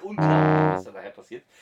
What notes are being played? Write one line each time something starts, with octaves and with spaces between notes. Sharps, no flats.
F#2 D#3